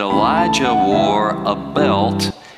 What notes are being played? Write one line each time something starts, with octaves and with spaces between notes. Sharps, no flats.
D2 C#3 E3 A3 B5
A5
F#5
C#2 C#3 E3 G3 E5
G2 E3 G3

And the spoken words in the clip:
Elijah wore a belt